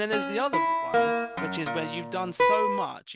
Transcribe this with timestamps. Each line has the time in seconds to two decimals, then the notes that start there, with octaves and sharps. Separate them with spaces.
0.13 C#4
0.53 E4
0.94 A#3
1.37 F#2
1.66 A#2
2.40 B4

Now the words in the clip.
then there's the other one which is where you've done so much